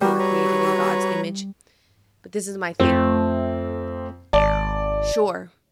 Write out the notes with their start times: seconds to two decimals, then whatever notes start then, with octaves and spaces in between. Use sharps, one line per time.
0.01 G3 B3 F#4 G4 A#4
0.19 B4 C#5 A#5
2.80 F2 A3 C4
4.33 G#1 D5 A5